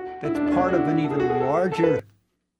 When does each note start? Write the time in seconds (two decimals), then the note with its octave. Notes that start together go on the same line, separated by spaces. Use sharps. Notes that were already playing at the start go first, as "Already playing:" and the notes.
Already playing: F#4
0.25 E4
0.35 D4
0.46 D4
0.52 C#4
0.57 D4
0.68 F#4
0.73 E4
0.88 E4
1.04 A4
1.11 G#4
1.20 F#4
1.30 G#4
1.40 A4
1.72 A4
1.83 B4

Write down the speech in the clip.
that's part of an even larger